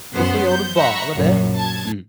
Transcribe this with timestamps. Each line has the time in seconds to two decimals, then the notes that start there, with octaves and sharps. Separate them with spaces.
0.14 F#2 F#3 B3 C5 F#5
0.45 G6
0.75 E5 F#5 A#5 B5 C#6
1.14 A#1 F#2
1.55 A5 G#6